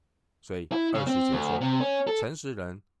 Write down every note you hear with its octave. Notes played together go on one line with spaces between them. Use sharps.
E4
C#3
C4
D2
C3
C#4
A4